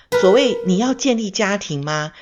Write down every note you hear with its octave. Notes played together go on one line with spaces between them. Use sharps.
A#4 B4